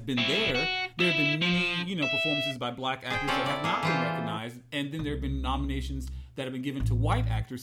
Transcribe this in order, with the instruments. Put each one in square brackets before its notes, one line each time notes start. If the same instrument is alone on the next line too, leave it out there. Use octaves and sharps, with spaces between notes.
[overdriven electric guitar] C4 E4
F#4
E4 E5
F3
E5
[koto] G#4 C5 G5
C4 C#4 F4 A4 C#5 D5
E4 D5
A#3 G#4 A4
E3 F4 C5
[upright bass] C2
A1